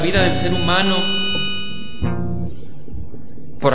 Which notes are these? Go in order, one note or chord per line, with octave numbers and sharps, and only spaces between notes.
F2 A#2 C#4 F#5
D#6 F#6
G3
E2 A#2 F3